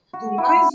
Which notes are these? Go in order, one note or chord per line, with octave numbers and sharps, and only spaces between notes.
F#4
E4